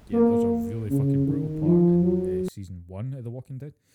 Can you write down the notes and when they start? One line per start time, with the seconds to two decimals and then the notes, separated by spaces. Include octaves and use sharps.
0.13 A#3
0.90 C#3
1.27 D#3
1.65 F3
2.02 F#3